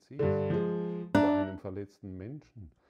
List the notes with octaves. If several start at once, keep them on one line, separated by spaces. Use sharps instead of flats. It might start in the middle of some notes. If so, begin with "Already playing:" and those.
G2 D3
F3 G#3
D4 E5 A#5 F#6